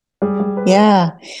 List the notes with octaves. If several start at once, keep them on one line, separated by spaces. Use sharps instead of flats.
G3 G#4
G3
B4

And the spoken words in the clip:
Yeah